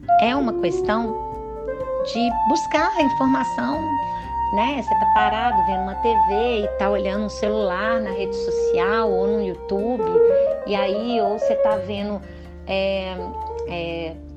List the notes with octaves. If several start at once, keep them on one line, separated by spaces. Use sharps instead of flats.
F5
A4
F4
F#4
A4
C5
C5
C#5
F5
A5
A#5
A5
F#5
A5
F#5
A5
A5
F#5
D#5
C5
A#4
A4
A#4
C#5
D#5
C5
C#5
D#5
F5
D#5
C#5
C#5
A4
A4
A#4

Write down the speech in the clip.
é uma questão de buscar a informação né? Você tá parado vendo uma TV e tá olhando um celular na rede social ou no YouTube, e aí, ou você tá vendo é, é,